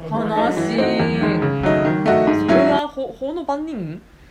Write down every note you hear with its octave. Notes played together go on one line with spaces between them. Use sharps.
G#3
D#4 A4 D#5
E3
C4 D#4 F#4
E2
D#3 G#3
C#3
F#3 A3 D#4
D#3
A3 D#4 F#4
G#2
F#3 C#4 E4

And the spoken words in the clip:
悲しい、うん。うん。それが法法の番人？